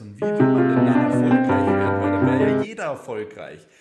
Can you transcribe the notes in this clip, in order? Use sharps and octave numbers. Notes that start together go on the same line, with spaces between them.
G#3
C3
F4
B2
D4
B2
C4
G2
G3
G2
D4
C3
G#3